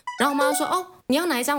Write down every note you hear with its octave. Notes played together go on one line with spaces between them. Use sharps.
B5
F#5
A5
C5
F#5